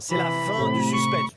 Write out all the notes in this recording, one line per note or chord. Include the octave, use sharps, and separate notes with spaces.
C3 E3 B5
A2 C3 A3
C#6